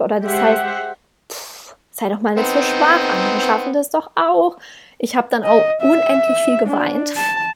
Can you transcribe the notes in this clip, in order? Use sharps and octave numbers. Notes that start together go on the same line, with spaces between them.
G#3 G4 C5 E5 F#5
B3 C4 D#4
D#5
E5
D4
A5